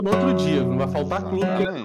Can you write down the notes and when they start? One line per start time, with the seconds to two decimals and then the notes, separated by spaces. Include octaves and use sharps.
0.12 F#2 F#3
1.42 F#3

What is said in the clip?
no outro dia, não vai faltar clube que Exatamente,